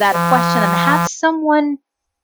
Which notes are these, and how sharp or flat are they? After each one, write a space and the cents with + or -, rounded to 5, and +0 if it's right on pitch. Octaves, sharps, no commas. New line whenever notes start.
F3 -40